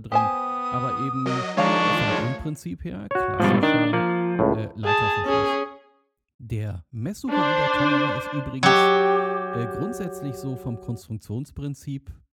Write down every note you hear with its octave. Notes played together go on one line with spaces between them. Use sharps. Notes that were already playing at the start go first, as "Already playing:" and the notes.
B3 G4 C5 G#5 D#6
F#3 A#4 D#5
D#3 F3 G#3 D4 C#5 F5 A#5 C#6
A3 F4 C#5
F#4 C#5
G#2 B2 F3 G3
D#3 D4
F3 A#3
C#2 A2
G#4 A5
C#4 G#4
D4 C5
F#3 G4